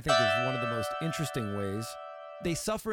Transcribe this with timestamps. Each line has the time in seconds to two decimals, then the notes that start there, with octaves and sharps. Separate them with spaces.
0.08 D5 E5 F#5 E6 G6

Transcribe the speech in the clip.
think is one of the most interesting ways. They suffer